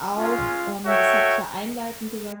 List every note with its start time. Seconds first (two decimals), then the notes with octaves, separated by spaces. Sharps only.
0.17 G#3 C#4 F4
0.84 F#4 A4 C#5 E5 G5